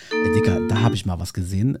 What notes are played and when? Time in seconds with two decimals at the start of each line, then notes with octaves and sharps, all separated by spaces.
0.11 A#3 D#4 A4
0.43 A#3 F4
0.76 G3 D4 F4 G4